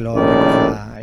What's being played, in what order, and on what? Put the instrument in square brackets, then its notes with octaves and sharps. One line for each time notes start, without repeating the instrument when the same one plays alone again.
[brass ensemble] A#1 A2 D#3 C#4 D5